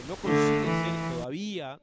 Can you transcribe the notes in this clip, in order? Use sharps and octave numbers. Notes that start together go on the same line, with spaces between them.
D3 A3
E3